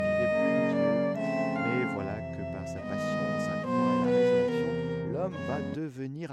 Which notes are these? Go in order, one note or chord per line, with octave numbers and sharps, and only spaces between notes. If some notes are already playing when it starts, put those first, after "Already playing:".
Already playing: F2 D3 G3 D#5
C#3 F#3 A#3
D5
C#3 F3 A3 C4 E5
F5
F2 C3 E3 E5
G2 D#3 G#3 B3 D#5
B2 F#3 B3 C5
B4
E2 C3 E3 A#4
F#2 C#3 E3 G#3 B3 C#5